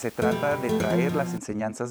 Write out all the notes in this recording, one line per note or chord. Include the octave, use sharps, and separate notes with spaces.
A3
B2 G3
B2
B2 A3
G3
B2 F3
B2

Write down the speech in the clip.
se trata de traer las enseñanzas